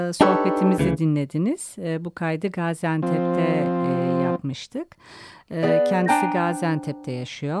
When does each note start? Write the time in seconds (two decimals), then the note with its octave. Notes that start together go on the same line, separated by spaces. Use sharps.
0.21 D4 D#4 G4 A4 B4 C#5
0.78 D2 C#3 E3
3.02 F3 C4
5.63 B3 G#4 D5
6.08 D4 C5 G5 G#5 A#5